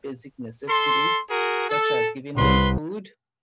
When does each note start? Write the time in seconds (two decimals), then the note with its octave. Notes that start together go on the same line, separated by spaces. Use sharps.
0.69 A4 C6
1.29 F#4 G#4 A#4
1.69 A4
2.36 C2 B4 C6